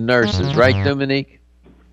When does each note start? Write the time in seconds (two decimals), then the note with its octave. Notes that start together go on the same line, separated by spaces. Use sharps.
0.22 G#3
0.33 F#2
0.43 C#3
0.53 D#3
0.64 G2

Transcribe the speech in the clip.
nurses, right, Dominique?